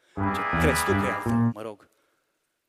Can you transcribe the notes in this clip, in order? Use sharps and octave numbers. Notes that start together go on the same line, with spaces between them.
G2 G3 A#3 E4 G#4 B4
E2
G2
A#2